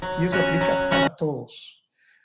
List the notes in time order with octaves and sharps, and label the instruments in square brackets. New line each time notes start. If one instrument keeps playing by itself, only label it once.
[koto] F#3
C#4 F#4 C#5
F#3
C#4 F#4 C#5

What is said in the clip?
Y eso aplica para todos.